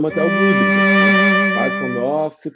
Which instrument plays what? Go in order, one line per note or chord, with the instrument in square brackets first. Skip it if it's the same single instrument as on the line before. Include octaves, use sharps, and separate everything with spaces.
[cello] G3 D5